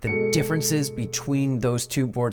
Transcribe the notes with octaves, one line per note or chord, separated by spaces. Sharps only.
B2 G#3 F#4 A4 C#7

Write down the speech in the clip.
the differences between those two board